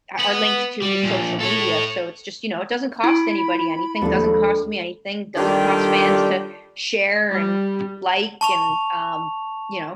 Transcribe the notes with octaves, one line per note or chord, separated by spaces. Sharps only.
B3 B5
G3
A#2 F3
A4 C#5
E4 B5
D#2 F3 G#3 D4 A4
D#3 G3 D4 F4 G4 A4
G3
A5 C#6 F7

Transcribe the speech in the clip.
are linked to his social media. So it's just, you know, it doesn't cost anybody anything, doesn't cost me anything, doesn't cost fans to share and like. And, um, you know,